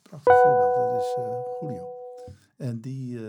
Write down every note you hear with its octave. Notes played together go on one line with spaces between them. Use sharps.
B4 F#5